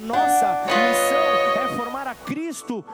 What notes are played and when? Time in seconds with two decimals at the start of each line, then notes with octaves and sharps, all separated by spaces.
0.13 D4 F#5
0.68 G2 B3 F4 C#5 D#5